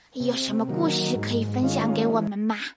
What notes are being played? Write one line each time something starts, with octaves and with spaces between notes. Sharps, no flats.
C3
D#3 F#3 A#3
G#2
D#3 G#3 C#4 F4
E3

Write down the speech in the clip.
有什么故事可以分享给我们吗？